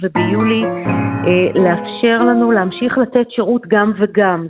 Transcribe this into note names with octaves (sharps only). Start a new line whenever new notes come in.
A2 D#4 A5 B6
D6
F3 C#5
A#1 G#2 B2 C#4 D#7
G#3 B3
F4